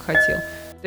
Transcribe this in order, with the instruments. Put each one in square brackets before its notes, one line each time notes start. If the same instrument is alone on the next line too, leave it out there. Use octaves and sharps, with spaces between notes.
[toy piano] D#5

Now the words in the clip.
хотел. То